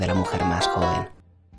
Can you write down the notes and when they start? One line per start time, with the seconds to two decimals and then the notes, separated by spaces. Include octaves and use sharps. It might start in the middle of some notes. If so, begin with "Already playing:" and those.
0.08 C5
0.16 B4
0.25 A#4
0.32 A4
0.40 F#4 G#4
0.61 F4 G4
0.82 E4 F#4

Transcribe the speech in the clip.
de la mujer más joven.